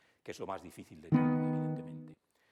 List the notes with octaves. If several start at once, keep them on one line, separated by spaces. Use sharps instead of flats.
D#3 B3